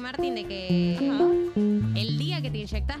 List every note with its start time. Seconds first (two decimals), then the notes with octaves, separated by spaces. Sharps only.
0.19 F4
0.70 F3
1.01 C#4
1.20 F4
1.56 G#3
1.81 A2
2.09 D3
2.72 C2